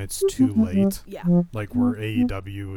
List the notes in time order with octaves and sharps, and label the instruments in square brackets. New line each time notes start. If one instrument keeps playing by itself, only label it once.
[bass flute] G4
C4
A3
G3
F3
B3
B3